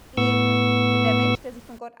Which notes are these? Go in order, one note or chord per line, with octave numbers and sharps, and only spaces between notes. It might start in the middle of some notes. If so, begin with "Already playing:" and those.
A2 B3 C#6 E6